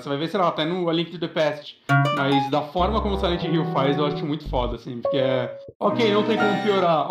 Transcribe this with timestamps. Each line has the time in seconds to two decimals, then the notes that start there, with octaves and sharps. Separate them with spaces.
1.89 C#3
2.05 D5
2.17 F#2
2.32 G#5
2.79 C2 G2
3.42 E3 G3 F#4
4.46 G1
5.05 C#5
5.87 B2 B3 D#4 E4 A4
6.37 C3 G3 F#5 A5 F6 A#6